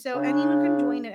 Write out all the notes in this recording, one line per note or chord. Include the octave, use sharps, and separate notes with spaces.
C#3 D4